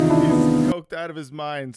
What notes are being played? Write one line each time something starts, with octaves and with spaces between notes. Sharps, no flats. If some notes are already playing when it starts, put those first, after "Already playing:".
Already playing: E2 C3 D#3 D#4 F4
D4 E4
B3